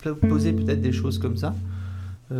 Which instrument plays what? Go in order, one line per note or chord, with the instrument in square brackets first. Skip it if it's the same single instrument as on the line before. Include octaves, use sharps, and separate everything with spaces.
[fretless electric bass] F#2 A3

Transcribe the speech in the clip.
poser peut-être des choses comme ça.